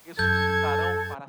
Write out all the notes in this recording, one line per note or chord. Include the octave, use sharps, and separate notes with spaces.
F#2 A4 G6 G#6